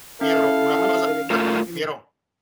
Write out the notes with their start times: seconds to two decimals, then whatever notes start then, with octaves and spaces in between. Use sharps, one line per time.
0.21 C#4 E4 A4 E5 F5
1.30 A3 F4 A#4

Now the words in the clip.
Piero, una cosa, una, Piero,